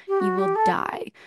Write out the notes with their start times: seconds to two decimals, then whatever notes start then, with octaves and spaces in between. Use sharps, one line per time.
0.08 G4
0.19 F#4
0.38 G4
0.55 A4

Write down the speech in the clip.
you will die.